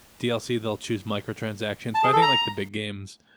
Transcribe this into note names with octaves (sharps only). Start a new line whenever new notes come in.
A5
G#4
A4
A#5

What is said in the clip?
DLC they'll choose microtransactions but I think like the big games